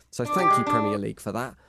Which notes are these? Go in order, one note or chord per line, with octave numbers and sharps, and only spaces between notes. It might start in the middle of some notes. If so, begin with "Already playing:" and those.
D4
G4
G#3
D4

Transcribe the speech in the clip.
So thank you, Premier League, for that.